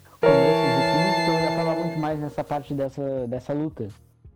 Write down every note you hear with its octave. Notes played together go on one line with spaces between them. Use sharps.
E3 A#4 C#5 A5 C7